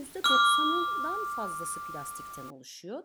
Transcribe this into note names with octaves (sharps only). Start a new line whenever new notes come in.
D6 F6